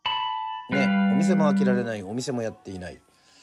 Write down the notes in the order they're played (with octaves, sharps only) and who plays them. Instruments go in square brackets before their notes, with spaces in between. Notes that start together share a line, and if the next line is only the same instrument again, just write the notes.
[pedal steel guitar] A5 B5
G3 B4 F5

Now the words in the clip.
ねお店も開けられないお店もやっていない、